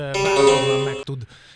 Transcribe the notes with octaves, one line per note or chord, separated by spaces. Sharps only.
G3
G3
C#3
C4